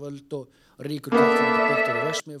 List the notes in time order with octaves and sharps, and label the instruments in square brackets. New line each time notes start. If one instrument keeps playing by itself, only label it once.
[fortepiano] A#3 B3 [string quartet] A4 D5 E5